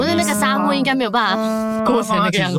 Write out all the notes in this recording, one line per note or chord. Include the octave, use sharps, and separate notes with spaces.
G#3
A3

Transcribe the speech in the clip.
不是那个沙漠应该没有办法过八方它其实成那个样子。